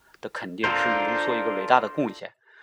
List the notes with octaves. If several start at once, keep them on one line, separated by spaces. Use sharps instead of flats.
D4 F4 A4 A#4 C5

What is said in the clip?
的肯定，是卢梭一个伟大的贡献。